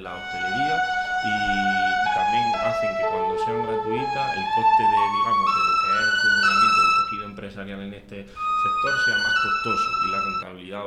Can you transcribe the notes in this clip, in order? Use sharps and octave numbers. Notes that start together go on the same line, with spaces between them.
F#5
F#5
G#5
E5
A4
G#5
A5
C#6
E6
F#6
E6
D#6
F#6
E6